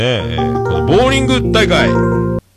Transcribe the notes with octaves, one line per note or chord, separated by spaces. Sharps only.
A#2 A#4
A#3 G4
A#2 G4
A#4
A#3 G4
C2
A#2
C2
F3
F3
A#2 A#4
C5
F3 A#4
C5
A#4
F3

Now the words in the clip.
えーこのボーリング大会